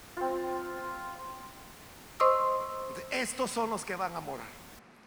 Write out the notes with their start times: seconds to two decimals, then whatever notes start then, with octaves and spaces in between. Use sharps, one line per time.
0.17 C4 F4
2.20 C5 D#5 C6 C#6 D#6 E6